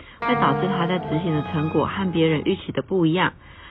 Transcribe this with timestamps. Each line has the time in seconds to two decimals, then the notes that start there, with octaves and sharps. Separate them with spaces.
0.22 D3 G#3 A#3 B3 A#4 F#5
1.00 G1 E2 F3 A3
1.28 F#2 B2 D#3 G#5 D#6
1.93 G#4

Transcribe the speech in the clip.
会导致他在执行的成果和别人预期的不一样。